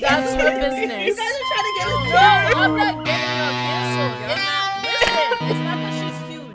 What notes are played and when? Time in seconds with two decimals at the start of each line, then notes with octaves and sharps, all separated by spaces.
0.09 C4
1.41 C6
1.79 A#1
2.55 D#4
3.06 B2
4.37 G4
4.84 A#4
5.40 D#3 B3